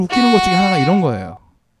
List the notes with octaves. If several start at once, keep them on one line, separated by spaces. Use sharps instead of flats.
F#4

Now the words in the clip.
웃기는 것 중에 하나가 이런 거예요.